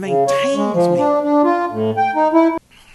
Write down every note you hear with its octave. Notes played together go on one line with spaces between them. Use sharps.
C#3
C#5
G#3
F3
D4
D4
F4
A2
G5
D#4
E4